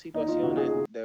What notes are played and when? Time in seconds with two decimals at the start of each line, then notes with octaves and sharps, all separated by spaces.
0.14 D#2 D#4
0.28 F4
0.42 C#3 F#4
0.57 G#4